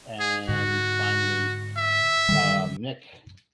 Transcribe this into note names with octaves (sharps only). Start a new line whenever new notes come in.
G#4
G#2 D3 F#4
E5
D3 D#3 G3